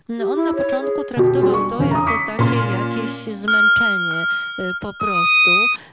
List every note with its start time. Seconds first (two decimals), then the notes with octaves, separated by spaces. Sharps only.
0.19 G4
0.36 E4
0.56 C#5
0.81 G#4
1.17 B2 G4
1.41 G3 G#3
1.54 C#6
1.78 E1 E2 C#3 C#4
1.91 A#5 D#6
2.06 C#6 D6 B6 C#7 D#7
2.39 A#2 C#4 C6
3.48 F6
4.11 F6
5.02 D#6